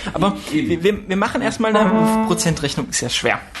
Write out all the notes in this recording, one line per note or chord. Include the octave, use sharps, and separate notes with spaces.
G#3
A3
F#3
A3